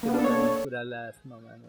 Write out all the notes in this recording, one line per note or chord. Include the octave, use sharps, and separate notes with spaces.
A#3
B3
D4
A4
C#5